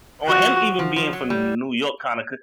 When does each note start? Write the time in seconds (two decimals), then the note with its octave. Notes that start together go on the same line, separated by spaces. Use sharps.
0.28 F3 F#4
0.79 F3
0.96 F3
1.13 F#3
1.30 G3